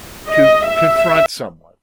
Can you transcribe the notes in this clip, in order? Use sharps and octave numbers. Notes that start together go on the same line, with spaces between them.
D#5
E5